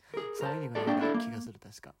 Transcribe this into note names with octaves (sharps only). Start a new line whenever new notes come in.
G#4 A#4
A#4 C5 A5
F#4 G#4 A4 D5
A#3 D4 D5 G5
D4 E4 A4 D5
A#3